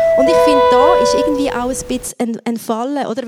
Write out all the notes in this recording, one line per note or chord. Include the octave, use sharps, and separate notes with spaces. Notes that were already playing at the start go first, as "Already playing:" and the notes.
Already playing: E5
B4
D5